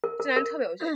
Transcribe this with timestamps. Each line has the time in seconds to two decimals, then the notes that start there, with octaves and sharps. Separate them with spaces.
0.04 A#4
0.20 A#4
0.36 A#4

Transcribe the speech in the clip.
这男的特别有劲。